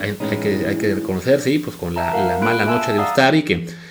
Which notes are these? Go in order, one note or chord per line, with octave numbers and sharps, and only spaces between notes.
A2 E3 G#3 C#4 D#4
E5 A5 A#5
A#4 F5 F#5
A#3 F4 B5 F#6 D7
E5 G#5 A5 E6
D5 F5 F#5 A#5 D#6 E6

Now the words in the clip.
Hay, que, hay que reconocer, sí, pues con la, mala noche de Ustari, que